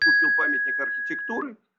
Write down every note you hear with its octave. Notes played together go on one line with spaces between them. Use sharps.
G#6